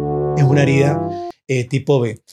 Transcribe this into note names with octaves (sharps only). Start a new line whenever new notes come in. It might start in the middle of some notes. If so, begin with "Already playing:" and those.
Already playing: D2 D3 F#4
G2 E3
F4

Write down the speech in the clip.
es una herida eh, tipo B.